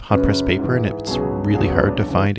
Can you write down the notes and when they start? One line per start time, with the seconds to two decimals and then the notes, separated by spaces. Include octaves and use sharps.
0.10 F#2 C#3 F#3 B4
0.59 G#2 E3
1.07 C#2 B2 F#3 G#4
1.51 G#4
1.55 C#2 B2 F#3 F#4
1.71 B3
1.87 D4
2.06 C#3 E3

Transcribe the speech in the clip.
hot press paper, and it's really hard to find